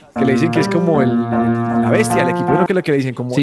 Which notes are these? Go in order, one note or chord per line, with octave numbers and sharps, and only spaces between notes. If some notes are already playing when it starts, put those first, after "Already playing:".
A#2
G3
A#2
A#2
A#2
F3
F3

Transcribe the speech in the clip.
que le dicen que es como el- el- la bestia del equipo, ¿no? Que lo que le dicen, como, Sí.